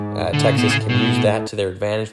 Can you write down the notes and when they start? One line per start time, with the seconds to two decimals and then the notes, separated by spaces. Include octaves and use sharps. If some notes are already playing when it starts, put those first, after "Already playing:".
Already playing: G#2
0.33 A2 D3
0.46 C#3
0.58 B2
0.70 C#3
0.89 B2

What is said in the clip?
uh, Texas can use that to their advantage.